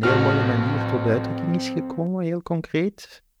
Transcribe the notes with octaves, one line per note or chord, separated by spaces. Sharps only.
A1 C4 F#4 A4 F6